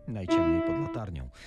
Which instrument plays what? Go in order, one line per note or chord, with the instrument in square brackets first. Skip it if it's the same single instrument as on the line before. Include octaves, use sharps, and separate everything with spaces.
[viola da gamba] E4